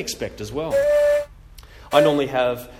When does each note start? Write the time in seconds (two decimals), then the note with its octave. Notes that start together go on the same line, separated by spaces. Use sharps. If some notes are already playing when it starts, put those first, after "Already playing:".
0.72 C#5
0.83 D5
1.93 D5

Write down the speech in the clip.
expect as well. I normally have